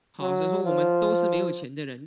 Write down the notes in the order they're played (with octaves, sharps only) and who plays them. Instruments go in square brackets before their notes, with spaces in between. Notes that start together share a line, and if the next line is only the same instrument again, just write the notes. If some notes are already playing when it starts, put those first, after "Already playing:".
[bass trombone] F#3
F3